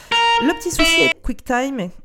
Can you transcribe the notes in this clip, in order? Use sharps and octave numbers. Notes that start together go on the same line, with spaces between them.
A#4
E4